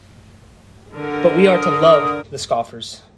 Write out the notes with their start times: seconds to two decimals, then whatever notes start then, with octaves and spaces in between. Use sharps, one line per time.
0.95 D3 A#4
1.50 D#6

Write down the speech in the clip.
But we are to love the scoffers.